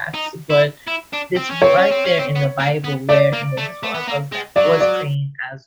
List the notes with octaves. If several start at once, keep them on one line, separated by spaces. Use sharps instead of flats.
D#4
E4
E4
D4
C4
C#4
C4 C#5
C#4
C4
C#4
C4
B3
A#3
B3
A3 D5
A#3
A3
A3
B3
A#3
G#3
F#3 D5
D5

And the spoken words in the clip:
that. But it's right there in the Bible where, you know, this woman's husband was praying as